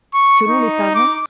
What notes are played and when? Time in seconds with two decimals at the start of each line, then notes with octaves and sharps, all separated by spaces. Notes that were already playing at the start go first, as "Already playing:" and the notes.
0.13 C#6
0.47 D#4
0.95 D6